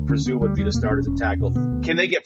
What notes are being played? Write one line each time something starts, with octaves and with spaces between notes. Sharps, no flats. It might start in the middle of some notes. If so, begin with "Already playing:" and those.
Already playing: D2
D3 C#4
D3 B3
D2 G3
E2 G3
B2 A#3
B3
E1 C#4
E1 C#4
E2
B2
D3 B3
D2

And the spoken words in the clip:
presume would be the starters at tackle. Can they get